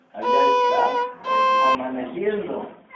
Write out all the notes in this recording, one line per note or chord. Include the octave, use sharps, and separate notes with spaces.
B4
C5